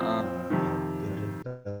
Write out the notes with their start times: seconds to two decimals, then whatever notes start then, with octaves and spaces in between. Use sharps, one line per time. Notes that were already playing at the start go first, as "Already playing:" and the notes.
Already playing: A#2 F3 C4
0.50 F2 C3 D#3